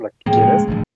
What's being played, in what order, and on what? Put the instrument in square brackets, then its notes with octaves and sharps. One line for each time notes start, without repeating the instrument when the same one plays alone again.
[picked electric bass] A2 F3 A#3 [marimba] G#4 G5
[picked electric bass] C#3 G#3 [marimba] A3
[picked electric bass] A1 G2 F3